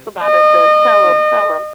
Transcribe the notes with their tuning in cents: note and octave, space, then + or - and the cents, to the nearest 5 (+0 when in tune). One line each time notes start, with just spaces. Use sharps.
D#5 -30